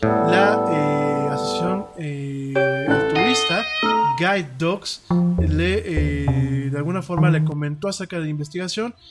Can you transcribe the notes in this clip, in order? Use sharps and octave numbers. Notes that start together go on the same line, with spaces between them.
A2 G3 B3 A4
G4 C#5 G5
A1 A4 F#6
D#5 F#5 C7
A3 A#5 E6 F6
F3
E2
D#2
C3
D#3